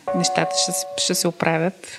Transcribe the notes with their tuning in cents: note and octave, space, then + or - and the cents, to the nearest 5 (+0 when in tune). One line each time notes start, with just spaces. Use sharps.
C#5 +40 F#5 +0 C#6 -40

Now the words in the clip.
нещата ще, ще се оправят?